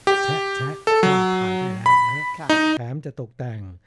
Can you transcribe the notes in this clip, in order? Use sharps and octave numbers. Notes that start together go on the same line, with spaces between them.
G4
A4
F#3
B5
D#4